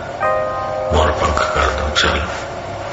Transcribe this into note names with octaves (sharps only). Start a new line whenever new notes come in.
C5 D#5 G5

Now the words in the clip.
मोर पंख कर दो, चलो।